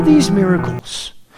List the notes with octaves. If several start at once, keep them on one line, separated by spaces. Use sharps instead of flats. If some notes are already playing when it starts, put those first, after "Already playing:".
Already playing: F2 C3 E3
G4
B2